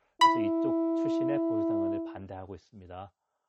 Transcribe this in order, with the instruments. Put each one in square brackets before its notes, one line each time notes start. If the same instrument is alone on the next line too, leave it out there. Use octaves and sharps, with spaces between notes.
[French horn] E4 [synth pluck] B5